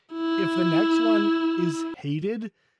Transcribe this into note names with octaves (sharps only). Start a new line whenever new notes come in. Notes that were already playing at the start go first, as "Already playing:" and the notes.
E4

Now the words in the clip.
if the next one is hated,